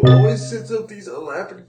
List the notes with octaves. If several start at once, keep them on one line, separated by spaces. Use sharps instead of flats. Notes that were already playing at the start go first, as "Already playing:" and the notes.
C3 D#5 A6